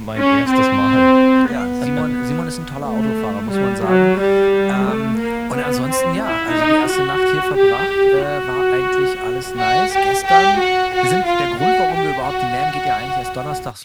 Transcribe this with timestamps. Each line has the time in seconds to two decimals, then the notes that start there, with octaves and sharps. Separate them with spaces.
0.16 C#4
0.49 C4
1.51 B3
2.85 A3
3.52 G3
3.87 F#3
4.20 G3
4.87 A3
5.21 A#3
5.55 B3
5.88 C4
6.22 E4
6.55 D#4
6.89 F#4
7.56 G4
8.24 F#4
9.58 F#4
9.92 G4
10.26 G4
10.60 F#4
10.94 F#4
11.27 F4
11.61 F#4
11.94 G4
12.27 F#4